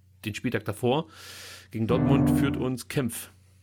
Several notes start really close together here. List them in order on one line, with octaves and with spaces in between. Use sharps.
E2 D3 B2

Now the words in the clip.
den Spieltag davor gegen Dortmund führt uns Kempf